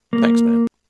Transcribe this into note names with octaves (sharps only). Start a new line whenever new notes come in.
A#3